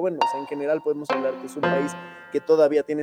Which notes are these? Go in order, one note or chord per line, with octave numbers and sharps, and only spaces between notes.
A#5
F#3 C4
F3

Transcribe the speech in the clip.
bueno, o sea, en general podemos hablar que es un país que todavía tiene